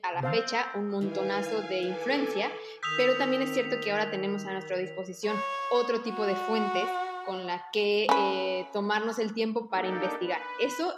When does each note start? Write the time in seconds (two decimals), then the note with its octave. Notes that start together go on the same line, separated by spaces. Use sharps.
0.23 C4 C5 F5 A5
1.01 D#3 E3 F5 G#5
1.82 A4 B4 G#5 D6
2.83 D#3 D#6 E6 G6 B6 F7
5.26 C#5
6.10 F#4
8.09 C#4 B4
9.72 A#3 D4 D#4 G4 A4
10.20 B4